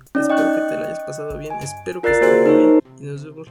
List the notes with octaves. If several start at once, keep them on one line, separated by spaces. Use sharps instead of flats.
C#4 D#4 D5
D#5 G5 C#6 F#6
G#5
F4 A#4 D5 F#6 A6 C7
A#3 F#4 G#4 C5 G#5
D#4 A#4 C5 C#5